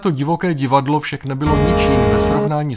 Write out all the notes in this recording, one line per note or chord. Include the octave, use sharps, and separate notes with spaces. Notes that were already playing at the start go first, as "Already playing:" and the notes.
G1 E2 C#3 G#3 A#3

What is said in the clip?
to divoké divadlo však nebylo ničím ve srovnání